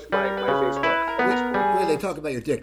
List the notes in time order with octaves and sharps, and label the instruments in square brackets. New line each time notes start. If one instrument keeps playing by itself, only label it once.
[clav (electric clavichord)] G3 [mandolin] B4
[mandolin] A#4
B4
[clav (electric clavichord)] C#3
[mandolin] C#5
[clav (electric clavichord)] E4 [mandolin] B4
[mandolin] A#4
[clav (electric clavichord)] B3
[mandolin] A#4
[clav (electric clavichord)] G3 [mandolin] G#4